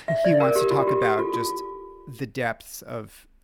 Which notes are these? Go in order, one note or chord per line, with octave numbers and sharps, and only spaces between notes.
E5
D5
A#4
G4
F4
G4
A4
F4
F4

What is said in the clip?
he wants to talk about just the depths of